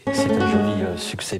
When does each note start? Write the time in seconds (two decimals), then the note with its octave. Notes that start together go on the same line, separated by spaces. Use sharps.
0.07 C#4
0.18 C#4
0.29 A3
0.40 F#4
0.51 G#3